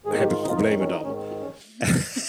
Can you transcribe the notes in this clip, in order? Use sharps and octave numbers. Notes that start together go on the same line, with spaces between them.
G#2 D#3 G#4
G4
F4
D#4
F4
F2 D#3 D#4
C#4
C#4
D#4
G#2 D#3 C#4
C4
C4
C#4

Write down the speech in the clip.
Heb ik problemen dan?